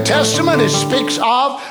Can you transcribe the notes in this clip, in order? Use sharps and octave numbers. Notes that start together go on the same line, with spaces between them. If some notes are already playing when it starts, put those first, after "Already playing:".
Already playing: A2 F3
A3
D3
D3
G3
D3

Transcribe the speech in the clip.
Testament, it speaks of